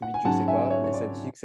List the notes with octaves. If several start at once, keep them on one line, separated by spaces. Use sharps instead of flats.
F#5
G#5
G#2 F#3 C#4 F#5 A5
E5 G#5
C#5 E5
C#5
D5